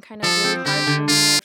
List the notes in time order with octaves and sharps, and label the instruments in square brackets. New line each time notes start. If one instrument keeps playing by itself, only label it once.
[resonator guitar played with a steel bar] F3 [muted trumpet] A4
[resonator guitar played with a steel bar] C4
[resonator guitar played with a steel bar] D3 [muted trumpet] G4
[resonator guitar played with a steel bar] D3
[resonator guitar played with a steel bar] D3 [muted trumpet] F4